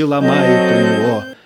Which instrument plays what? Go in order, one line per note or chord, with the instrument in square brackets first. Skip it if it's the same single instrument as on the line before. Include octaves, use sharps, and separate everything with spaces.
[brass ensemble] F#3 [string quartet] C4 G6 [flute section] A4 D#5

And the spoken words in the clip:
ломает у него.